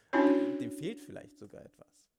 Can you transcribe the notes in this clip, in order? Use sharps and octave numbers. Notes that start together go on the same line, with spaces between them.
C#4 D4 E4 F#4 C#5